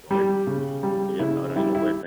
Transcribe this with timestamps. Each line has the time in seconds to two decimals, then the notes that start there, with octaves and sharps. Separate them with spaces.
0.11 G3
0.47 C#3
0.83 G3
1.19 C#3 E4
1.56 G3 E4
1.75 E4